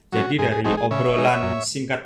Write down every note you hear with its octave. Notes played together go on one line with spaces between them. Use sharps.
F#3 C#4 F#4
G#2 G#4
G#4
F#3 A3 C4 D#4 G#4
G#4
C#3 C#5 E5
G#3 D#4
F#2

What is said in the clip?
Jadi dari obrolan singkat